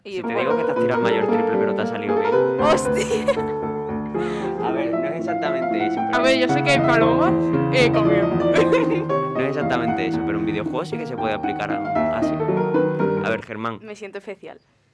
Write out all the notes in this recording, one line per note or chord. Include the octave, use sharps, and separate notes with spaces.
A#3 A#4
C5
B4
A#3 A#4
B4
A#2 B4
A#4
G3
A4
G#4
A#3 A4
G3
A#3
A#3 G#4
A4
A#4
C3 B4
D2 C5
D2 B4
D2
D2 A4
D2 A4
D2
F3 G#4
F3 G4
G#4
A2
D5
F3 E5
A2
F5
F3 E5
F5
A2
F#5
A2 G5
E5
A2
C#3 F#5
F5
E2 D#5
E5
E2 C5
E2
C#3
E2
D#5
F3 D5
D#5
E2
D5
E2 C5
D#3
C3 C#5
C3 D#5
E2 F5
F5
E2 F#5
E2
D#3
D#3
A#3
D#2 G5
D#3 F#5
D#3 F5
F5
D#2 E5
D#3 D#5
A4
F#3
A#4
D#3 B4
G2 A#4
A#4